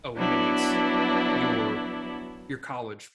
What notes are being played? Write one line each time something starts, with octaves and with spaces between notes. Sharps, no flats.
F#3 B3 D4 E4